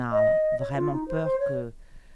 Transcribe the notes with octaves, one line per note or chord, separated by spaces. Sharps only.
D#5
C#5
F4
D#4
C5
C5
C#5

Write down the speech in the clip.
a vraiment peur que